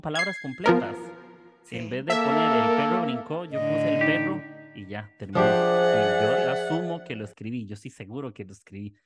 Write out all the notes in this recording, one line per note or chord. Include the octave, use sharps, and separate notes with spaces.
G#6 C7
F3 B3 A#4
A#3 A4 A#4 E5
A2 D3 D#5
D#4 G4
F3 D4 G4 G#4 C5 D5 E5 F#5